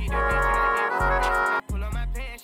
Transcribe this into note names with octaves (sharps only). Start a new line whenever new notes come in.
A#2 G#3 C#4 F#4 A#4 C#5
F#2 C#3 F#3 B4
A#4
C#5
B4
A#4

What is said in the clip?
and I gave her some rats and I pull up my pants.